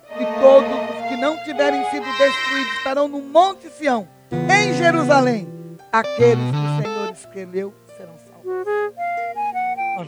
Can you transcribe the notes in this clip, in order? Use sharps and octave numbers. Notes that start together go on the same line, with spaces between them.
A3 A#3 D#5
F5
G#4 F#5
C6 E6 G6 A#6 D7
C#3 E3 B3 F4
D5
B2
D3
A4
F#4
G#4
F5
G#5
F#5
G5